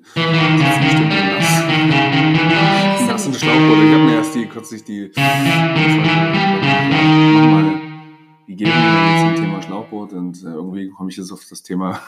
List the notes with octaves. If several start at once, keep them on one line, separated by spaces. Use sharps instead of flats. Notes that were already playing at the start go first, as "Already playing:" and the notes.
E3
E3
D#3
C#3
D#3
G3
E3
D#3
C#3
D#3
E3
E3
G3
D#3
C#3
E3
D#3
E3
G3
C#3
D#3
E3